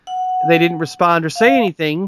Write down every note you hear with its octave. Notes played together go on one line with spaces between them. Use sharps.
F#5
F5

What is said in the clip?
they didn't respond or say anything.